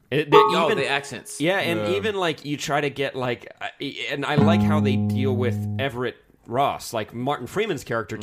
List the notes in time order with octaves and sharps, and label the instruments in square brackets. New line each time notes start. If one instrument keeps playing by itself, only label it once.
[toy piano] E4 G#4 A5 C#6 D#6
[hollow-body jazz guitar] D2 G#2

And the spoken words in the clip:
It, the- Oh, even the accents. yeah, and Yeah. even like you try to get like, I- and I like how they deal with Everett Ross, like Martin Freeman's character Mm.